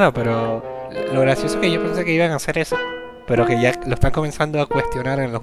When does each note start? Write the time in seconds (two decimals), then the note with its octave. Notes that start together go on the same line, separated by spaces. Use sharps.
0.14 C#3 A#3 B3
0.60 C3
0.95 G#3 F4 C5
1.36 G#3 A#3 E4
2.72 B4
3.37 F4
4.71 A#4